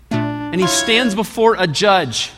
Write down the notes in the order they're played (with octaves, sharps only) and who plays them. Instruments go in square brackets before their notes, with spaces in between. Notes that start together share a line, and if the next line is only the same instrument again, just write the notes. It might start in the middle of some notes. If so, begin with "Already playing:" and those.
[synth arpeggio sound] A#2 A3 [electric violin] D4
[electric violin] E4 [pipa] F4 [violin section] C#5 G#6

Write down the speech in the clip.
and he stands before a judge